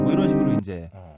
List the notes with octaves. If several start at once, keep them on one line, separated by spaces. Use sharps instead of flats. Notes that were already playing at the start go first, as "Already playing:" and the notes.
Already playing: D3 G3 C4 D#4
G4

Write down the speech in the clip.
뭐 이런 식으로 이제